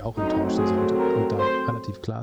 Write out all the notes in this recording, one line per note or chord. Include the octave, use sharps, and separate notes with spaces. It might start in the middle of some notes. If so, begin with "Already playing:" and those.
F#3 A3 C4 D#4
G#4
A#4
C5